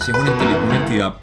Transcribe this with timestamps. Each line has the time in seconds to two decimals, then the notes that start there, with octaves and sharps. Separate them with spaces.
0.01 F#6
0.14 B4
0.27 B2
0.40 F#2
0.54 E3
0.70 C#2
0.82 E3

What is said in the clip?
si es una, una entidad